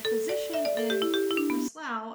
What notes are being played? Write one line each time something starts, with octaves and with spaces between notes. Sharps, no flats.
A4
D5
E5
D5
A4
G4
E4
G4
E4
D4
B3